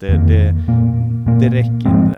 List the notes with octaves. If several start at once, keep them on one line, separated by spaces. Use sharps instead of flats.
F2 D#3 A#3
A#2 A#3
A#2 A#3
G#2 F3 G#3 C4